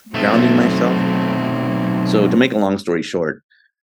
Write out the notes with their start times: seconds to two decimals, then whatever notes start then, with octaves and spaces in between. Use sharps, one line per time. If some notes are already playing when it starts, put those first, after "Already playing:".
0.14 B1 F#3 A3 C4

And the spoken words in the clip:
grounding myself. So to make a long story short,